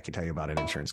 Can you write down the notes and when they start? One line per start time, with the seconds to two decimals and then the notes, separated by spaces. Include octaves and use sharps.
0.57 E4